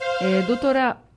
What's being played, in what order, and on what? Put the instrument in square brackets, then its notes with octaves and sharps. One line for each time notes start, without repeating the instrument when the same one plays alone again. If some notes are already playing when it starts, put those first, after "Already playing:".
Already playing: [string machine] C5 F5